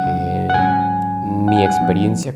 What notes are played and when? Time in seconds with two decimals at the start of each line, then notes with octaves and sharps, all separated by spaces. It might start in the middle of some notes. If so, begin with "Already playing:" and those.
Already playing: C#3 F#3 C#4 F#5
0.50 F#5
0.54 G#2 F#3 C#4 G#5
1.48 F#5
1.56 G#5
1.66 F#5
1.79 A2 F3 B3 D4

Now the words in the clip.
eh, mi experiencia